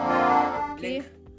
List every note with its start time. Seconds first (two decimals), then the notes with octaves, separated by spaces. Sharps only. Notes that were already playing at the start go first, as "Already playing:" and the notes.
Already playing: F2 D3 A#3
0.09 F4
0.27 D4
0.52 D4